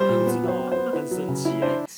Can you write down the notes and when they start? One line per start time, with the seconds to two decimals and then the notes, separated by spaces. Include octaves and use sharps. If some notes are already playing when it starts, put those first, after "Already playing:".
Already playing: G3 C5
0.09 A#2
0.26 B3
0.43 F#3 C5
0.59 B3
0.72 B3 C5
0.93 E4 B4
1.11 F#3
1.28 C#3
1.45 E4
1.62 D4 C5